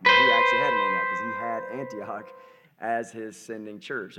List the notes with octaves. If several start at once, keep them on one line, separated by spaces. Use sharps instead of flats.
B4 C5